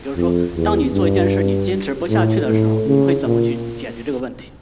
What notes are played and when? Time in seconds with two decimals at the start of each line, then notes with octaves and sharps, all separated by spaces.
0.16 F2
0.55 E2
0.94 G2
2.09 A2
2.48 A2
2.87 C#3
3.25 A#2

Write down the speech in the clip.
就是说，当你做一件事你坚持不下去的时候，你会怎么去解决这个问题？